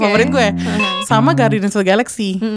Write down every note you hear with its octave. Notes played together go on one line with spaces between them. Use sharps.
F2
C5 C#5
C#3